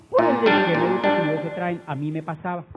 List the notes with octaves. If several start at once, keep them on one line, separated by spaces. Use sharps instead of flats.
A#2
G3 D4
A#2
G3 D4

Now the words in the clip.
Por el esquema educativo que traen. A mí me pasaba.